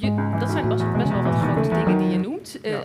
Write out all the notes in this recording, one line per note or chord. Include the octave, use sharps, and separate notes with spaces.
G#2 G#3
C#2
E3
B1
A2 F#3
E2
B2 G#3
C#3
E2 B2
E3
A2
D#2 B2
C#3 A3
E2 E3
D#3 F#3